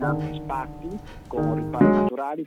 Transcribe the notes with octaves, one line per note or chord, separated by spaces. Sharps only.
D3
D#3
D#3
F#3 G#3